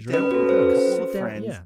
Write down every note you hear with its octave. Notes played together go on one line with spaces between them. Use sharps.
C#4 B4
F#4 A4 B4
C#4 C5